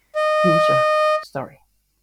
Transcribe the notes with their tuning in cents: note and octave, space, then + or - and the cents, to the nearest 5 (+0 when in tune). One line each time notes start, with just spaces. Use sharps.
D#5 -20